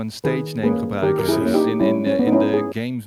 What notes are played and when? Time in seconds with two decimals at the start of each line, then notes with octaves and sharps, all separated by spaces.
0.24 D#3 G#4 B4
0.63 A#3 C#4 G#4 B4
1.02 D#3 G4 A#4
1.19 A#4
1.28 E4 G#4
1.41 A#3 C#4
1.54 D#4 G4
1.80 G3 C#4 E4
2.07 C#4
2.19 B3
2.27 D#4
2.32 C#4 E4
2.54 G#4